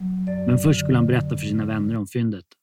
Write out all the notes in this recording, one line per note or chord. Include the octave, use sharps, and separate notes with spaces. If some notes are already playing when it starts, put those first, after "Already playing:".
Already playing: F#3
F#2 D5
D3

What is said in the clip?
Men först skulle han berätta för sina vänner om fyndet